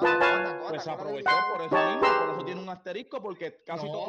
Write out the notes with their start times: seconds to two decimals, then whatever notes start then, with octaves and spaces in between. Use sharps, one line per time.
0.02 F4 B4 A5 D#6
0.21 B4 C#5 F5 G#5 A5
1.26 F#5 C6
1.71 D#4 G4 C#5 D#5 A5
2.02 G4 G#4 B4 A#5 C6 E6